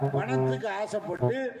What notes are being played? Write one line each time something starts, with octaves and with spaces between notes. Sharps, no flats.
C#3
C#3
C3
B2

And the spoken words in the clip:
பணத்துக்கு ஆசைப்பட்டு